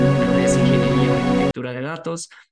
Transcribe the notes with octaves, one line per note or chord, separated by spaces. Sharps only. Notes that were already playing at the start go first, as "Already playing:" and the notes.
Already playing: C#3 F#3 B3 C#5